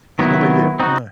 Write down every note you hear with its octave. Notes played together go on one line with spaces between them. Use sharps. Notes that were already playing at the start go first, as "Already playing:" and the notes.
D#3 F#3 B3 E4
C4 D#4 F#4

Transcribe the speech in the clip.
της Μοπελιέ, Ναι.